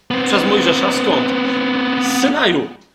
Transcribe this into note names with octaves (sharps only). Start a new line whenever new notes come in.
B3 C4